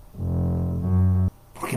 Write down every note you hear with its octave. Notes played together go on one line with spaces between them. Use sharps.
F1
F#2